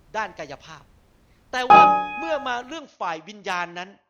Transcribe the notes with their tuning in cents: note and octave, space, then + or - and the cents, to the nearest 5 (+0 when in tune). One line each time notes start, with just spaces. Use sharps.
G#5 +0 D#6 +25